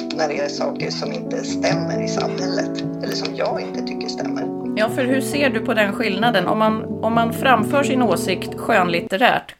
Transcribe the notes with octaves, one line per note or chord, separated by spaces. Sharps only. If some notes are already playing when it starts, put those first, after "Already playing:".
Already playing: G3 B3 E4
D3
G3
B3
E3
A3
C#4
F#2
E3
A3
G3
C#4
E4
E3
G3
C#4
F#3
B3
F#4
C#3
F#3
B3
B2
A3
E2
E2
B2
A3
E3
A3
G2
G2
E3
A3
B2
A3
E2
E2
B2
A3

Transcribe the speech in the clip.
när det är saker som inte stämmer i samhället. Eller som jag inte tycker stämmer. Ja, för hur ser du på den skillnaden? Om man, om man framför sin åsikt skönlitterärt